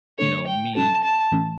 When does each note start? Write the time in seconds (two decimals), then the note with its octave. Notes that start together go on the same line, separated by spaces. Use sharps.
0.18 D3 A3 D4 A4 C#5
0.47 G5
0.75 B2 F#3 C#4 F#4 A4 A5
1.04 A5
1.32 A2 E3 A3 C#4